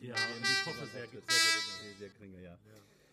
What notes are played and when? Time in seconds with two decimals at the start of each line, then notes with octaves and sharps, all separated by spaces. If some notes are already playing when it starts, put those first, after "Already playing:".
0.15 G4
0.44 G4
1.29 E4